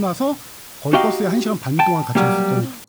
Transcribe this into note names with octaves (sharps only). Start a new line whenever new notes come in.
D#4 F#4 G4 D#5 F5 G5
G5 A5
F#3 G3 A#3